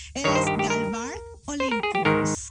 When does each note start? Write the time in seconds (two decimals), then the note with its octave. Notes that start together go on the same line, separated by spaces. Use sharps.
0.24 G2 D#3 C#5
0.35 C5
0.47 G4
0.59 G4
0.70 A#4
1.60 C5
1.71 A#4
1.83 G#4
1.95 G4
2.05 G#2 D#3 A#4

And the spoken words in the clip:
Él es Galvar Olympus.